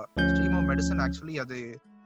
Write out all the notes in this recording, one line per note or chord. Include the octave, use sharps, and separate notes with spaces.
D2 F3 C#4 G6